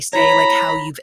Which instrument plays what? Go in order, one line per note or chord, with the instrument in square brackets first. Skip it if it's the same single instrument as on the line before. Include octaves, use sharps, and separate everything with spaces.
[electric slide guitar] E4 C#5 [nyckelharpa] A#5 B5